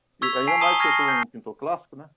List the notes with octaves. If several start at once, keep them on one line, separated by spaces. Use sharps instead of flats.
C#6 E6 G#6 B6 F7
G#5 A5 B6 C7
A5 A#5 D#6 D#7 G7
C#6 F6 G#6 A#6 C7 D#7
C7
G6 G#6 C7